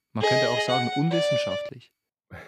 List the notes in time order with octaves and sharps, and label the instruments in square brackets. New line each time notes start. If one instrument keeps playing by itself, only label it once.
[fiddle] G#4 D#5
F#5
D5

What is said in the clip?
Man könnte auch sagen, unwissenschaftlich.